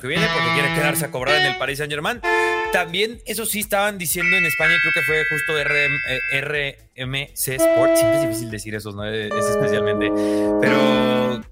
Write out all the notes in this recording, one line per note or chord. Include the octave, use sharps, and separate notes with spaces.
E3
F#4
F4 A4
F6 B6 C#7 D7 E7
F6 G6 G#6 B6 C#7
C#7
G6 C7 D7 E7
E4
G#3 D5
G#2
A3 D4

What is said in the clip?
que viene porque quiere quedarse a cobrar en el Paris Saint Germain. También, eso sí, estaban diciendo en España, y creo que fue justo RMC eh, Sport, siempre es difícil decir eso, ¿no? Es especialmente, pero